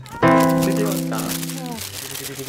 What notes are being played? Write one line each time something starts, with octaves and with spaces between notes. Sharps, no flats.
E3 C4